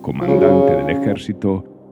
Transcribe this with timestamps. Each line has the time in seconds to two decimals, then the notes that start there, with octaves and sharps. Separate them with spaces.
0.21 F3
0.28 C#3
0.34 F#3
0.40 C#3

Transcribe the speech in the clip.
comandante del ejército,